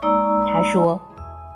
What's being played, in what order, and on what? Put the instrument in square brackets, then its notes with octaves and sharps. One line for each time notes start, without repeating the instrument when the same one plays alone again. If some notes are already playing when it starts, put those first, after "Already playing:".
[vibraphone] G#3 A#3 D#4 D5 A#5 E6